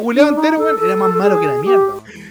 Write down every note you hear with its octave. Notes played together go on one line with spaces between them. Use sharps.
D4
D#4
A4
A4
A4
G#4
G4